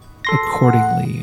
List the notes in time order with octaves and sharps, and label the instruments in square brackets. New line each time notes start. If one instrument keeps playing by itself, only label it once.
[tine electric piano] A4 C6 A#6
[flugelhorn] F#5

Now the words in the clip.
accordingly